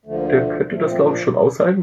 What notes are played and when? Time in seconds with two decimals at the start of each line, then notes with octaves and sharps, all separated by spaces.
0.05 D2 D3 F3 A3
0.15 A#3
0.24 A3
0.71 A#2 F3 A3
0.87 A3 C4
1.03 A#3 D4